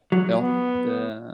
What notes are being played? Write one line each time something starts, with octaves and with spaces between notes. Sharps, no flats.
F#3
B3